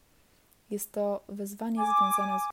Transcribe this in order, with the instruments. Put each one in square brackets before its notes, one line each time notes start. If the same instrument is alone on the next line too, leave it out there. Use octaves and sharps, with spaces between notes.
[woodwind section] G#5 D6